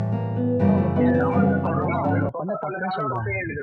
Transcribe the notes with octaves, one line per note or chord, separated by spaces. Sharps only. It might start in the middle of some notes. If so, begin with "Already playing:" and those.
Already playing: A2 E3 G3
A#3
B3
F#2 C#3 E3 G3 A#3
A3
B3
C4
F#2 C#3 E3 G3
G#2 F3 C#4